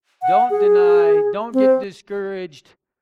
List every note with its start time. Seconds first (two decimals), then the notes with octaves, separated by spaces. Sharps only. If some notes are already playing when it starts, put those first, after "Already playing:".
0.22 F#5
0.50 G#4
1.53 C4